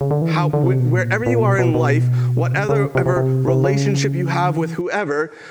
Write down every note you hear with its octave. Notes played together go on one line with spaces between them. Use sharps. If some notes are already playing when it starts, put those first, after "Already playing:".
C#3
D3
E3
D#3
D3
D3
C3
B2
A#2
A#2
B2
B2
B2
C#3
C#3
C3
C3
C3
C3
C#3
D3
E3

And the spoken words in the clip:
how, wherever you are in life, whatever relationship you have with whoever,